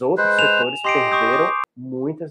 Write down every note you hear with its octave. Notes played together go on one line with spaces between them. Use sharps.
G#3 B4 C5
G#5 E7 F7
G4 D#5 C6 C7 D7
C#6 D#6 G6
D6 G6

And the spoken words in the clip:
outros setores perderam muitas